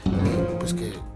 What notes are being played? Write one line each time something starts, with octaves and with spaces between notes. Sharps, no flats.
F#2
G2
A2
C#3
F3